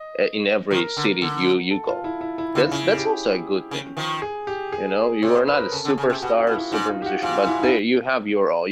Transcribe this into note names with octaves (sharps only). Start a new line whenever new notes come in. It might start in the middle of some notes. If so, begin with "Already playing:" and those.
Already playing: D#5
D#3 F3 A#4
D3
D3
A4
F4
E4
E4
E4
D3 D#4
F4
C#3 E4
G#4
G4
C#3
D#3 F3
G#4
G4
G#4
C3 C#5
C5
B4
A#4
C#3 A4
D3
G#4
C#3
C3 G4
B2 F#4
F4
B2
E4
G#2 D#4
F4
G4
F#4
G#2 F4
E4
D#4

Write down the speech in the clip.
eh, in every city you you go. That's that's also a good thing. You know, you are not a superstar, super musician, but there you have your own,